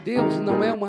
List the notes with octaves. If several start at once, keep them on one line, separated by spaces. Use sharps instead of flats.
C3 D#3 G#3 D#4 A#4
A#2 G3 A#3 D#4 G#4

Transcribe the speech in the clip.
Deus não é uma